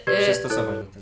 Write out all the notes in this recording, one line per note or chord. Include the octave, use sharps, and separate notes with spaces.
G4 B4 D5 G#6
E4 A4 C#5 F#6